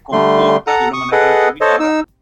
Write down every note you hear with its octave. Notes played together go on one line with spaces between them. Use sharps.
D3 G3 A3 C6
A4 F#5 A#5
C#6 D#6
G#4 A4 B4 D#5 F#5
A4 C5 C#5 D#5
D#4 E6